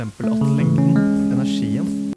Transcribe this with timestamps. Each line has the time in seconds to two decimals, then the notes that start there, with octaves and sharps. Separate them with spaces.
0.24 A3
0.41 C#3
0.60 E3
0.78 C#4
0.96 G#3